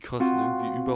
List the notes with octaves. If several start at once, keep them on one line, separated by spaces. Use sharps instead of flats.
C4 F4 F#4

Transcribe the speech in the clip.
kosten irgendwie über